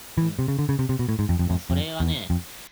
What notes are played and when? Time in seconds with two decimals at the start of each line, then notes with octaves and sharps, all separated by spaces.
0.18 E3
0.39 C3
0.48 C#3
0.59 D3
0.69 C#3
0.79 C3
0.89 C3
0.99 B2
1.09 A2
1.19 G#2
1.29 F2
1.39 F2
1.50 F2
1.70 F2
2.00 E2
2.30 F2